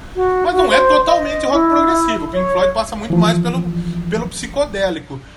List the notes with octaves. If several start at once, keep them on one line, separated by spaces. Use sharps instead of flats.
F#4
F#4
C5
D#5
E4
C#5
E3 F3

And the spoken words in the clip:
mas não é totalmente rock progressivo. Pink Floyd passa muito mais pelo, pelo psicodélico.